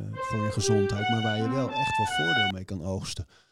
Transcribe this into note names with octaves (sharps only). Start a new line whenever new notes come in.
C5
G4
F#5
C4
A5
F#5